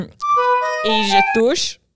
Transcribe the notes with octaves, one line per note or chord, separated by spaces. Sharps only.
D6
B4
D#5
A5
G5
G#5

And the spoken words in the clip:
Et je touche